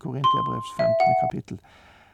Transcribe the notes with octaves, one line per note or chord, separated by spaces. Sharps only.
C6
E5
F#5